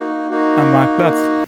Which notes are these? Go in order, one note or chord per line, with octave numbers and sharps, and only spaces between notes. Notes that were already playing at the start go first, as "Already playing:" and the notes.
Already playing: A#3 D#4 F#4
A#3 D#4 F#4
A#3 D#4 F#4